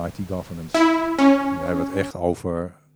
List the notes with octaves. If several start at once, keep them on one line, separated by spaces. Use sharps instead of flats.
E4
C#4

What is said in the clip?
IT governance. Dan hebben we het echt over